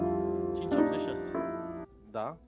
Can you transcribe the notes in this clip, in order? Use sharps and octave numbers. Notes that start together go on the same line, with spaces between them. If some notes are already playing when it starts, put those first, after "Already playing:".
Already playing: F2 D3 G3 E4 F4
D4
D#4
E4